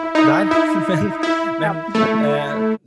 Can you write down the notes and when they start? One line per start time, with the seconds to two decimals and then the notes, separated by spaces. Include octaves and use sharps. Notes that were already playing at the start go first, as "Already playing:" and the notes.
Already playing: E4
0.15 D#4
0.51 E4
1.23 E4
1.95 A3